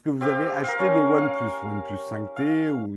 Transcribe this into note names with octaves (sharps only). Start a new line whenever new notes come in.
C4 G4 F5 D6
A#4 F5
C#4
F5
F5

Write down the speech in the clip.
que vous avez acheté des OnePlus? OnePlus 5T ou